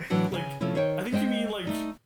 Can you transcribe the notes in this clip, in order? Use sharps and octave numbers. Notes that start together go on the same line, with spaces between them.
A2 E3 F#3 D4 F#5
C#3 E5 G#5
C3 F3 A3 C#4 E4
D#3 C5 C#5 E5 G5
G#3 C5 D#5 G5
A3 D#4 D5